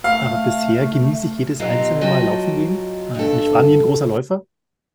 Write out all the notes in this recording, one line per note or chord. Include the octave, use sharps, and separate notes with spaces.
A3 F5
B2 F#3 C4 D#4 F4 G4
F#3 F4 F#4 D#5 G5 A5
G2 A4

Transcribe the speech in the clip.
Aber bisher genieße ich jedes einzelne Mal laufen gehen. Ähm, und ich war nie ein großer Läufer.